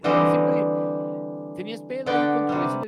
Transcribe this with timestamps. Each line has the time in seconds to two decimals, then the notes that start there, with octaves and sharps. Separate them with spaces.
0.04 D3 E3 G3 C4 G4 D#5
2.06 D3 B3 D5 G5
2.49 C3 G3